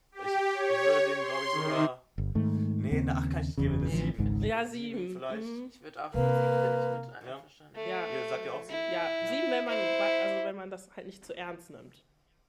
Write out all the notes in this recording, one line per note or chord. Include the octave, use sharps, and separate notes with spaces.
G4
C#5
C6
D#3
G1
G#2 D#3 A3
D#2 C#3 A#3 C4
F#1 E2 C#3
A1 D3 F3
G#1 C#2 G#2
C3 A#3 C4 B4
A3
E4
E4 C5